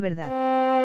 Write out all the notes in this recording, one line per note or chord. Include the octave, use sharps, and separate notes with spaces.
C4